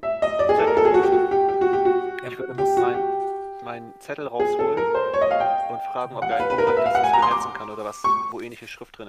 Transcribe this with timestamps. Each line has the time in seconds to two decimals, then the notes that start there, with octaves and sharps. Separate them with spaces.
0.03 E5
0.22 D#5
0.39 D5
0.49 G#4
0.58 A4
0.67 A#4
0.77 A4
0.85 G#4
0.94 F#4
1.03 G4
1.12 F#4
1.31 G4
1.48 G4
1.61 F#4
1.73 G4
1.85 F#4
2.58 G4
2.77 F#4
2.94 G4
4.40 G#4
4.59 A4
4.77 A#4
4.95 C5
5.13 C#5
5.21 D#5
5.31 F5
5.40 G5
6.22 F#5
6.31 F5
6.40 B4
6.50 B4
6.58 A#4
6.67 B4
6.77 E5
6.86 F5
6.95 F#5
7.03 G#5
7.13 A#5
7.22 C6
7.31 D6
8.04 C#6